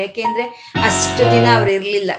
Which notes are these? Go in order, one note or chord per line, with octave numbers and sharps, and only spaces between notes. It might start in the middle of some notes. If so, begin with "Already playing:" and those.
A#5
F#1 F#4 E5 A#5
A#2 F4 A#4 F5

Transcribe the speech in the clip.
ಯಾಕೆಂದ್ರೆ ಅಷ್ಟು ದಿನ ಅವ್ರು ಇರಲಿಲ್ಲ.